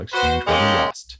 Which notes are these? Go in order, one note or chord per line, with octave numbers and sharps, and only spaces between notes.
F#4 B4 C5
G#3 A#3 C#4 D#4 G4 A4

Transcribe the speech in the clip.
exchange will be lost.